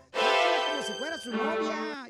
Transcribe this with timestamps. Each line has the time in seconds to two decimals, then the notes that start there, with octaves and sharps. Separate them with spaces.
0.15 G4 A4 B4 C5 E5 F5
0.58 G6
1.30 G3 A3